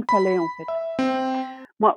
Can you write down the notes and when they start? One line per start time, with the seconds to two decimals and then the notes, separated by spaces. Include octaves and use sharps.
0.09 B5
0.68 E5
0.99 C4